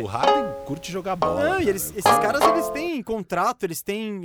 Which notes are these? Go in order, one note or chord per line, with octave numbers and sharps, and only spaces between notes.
C#4 G#4
D#3
A#3 D4 G#4
F3 G#3 A3